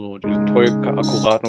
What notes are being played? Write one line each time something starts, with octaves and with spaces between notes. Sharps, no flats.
C#3 G#3 D#4 G#4
G#3 D#4 G#4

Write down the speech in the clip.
so diesen Toy-akkuraten